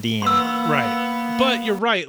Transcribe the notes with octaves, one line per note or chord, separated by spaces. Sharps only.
A#3 B3 C6 E6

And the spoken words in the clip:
dean. Right. But you're right.